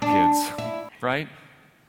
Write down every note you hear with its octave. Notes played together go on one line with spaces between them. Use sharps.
D4
E4